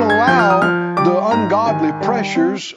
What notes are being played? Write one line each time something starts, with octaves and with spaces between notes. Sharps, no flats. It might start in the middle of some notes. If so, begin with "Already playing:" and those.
Already playing: G2
G#6
F3 G6
F6
D#6
F3 F6
G3 D6
G#2 A#5
D#3 G#5
G3
C4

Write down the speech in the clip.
allow the ungodly pressures